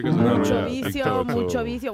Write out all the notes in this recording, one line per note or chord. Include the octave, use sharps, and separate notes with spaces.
D#3
F3
A#2
G#2
G2